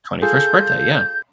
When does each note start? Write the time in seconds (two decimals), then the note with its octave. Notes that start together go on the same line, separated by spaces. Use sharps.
0.22 F4 G#4 A4 G6